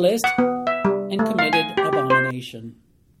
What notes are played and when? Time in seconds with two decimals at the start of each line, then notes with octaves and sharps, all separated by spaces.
0.24 F#5
0.38 B3
0.67 E5
0.85 G3
1.19 A3
1.39 F5
1.53 G#5
1.77 G4
1.93 G4
2.10 C5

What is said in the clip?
list, and committed abomination.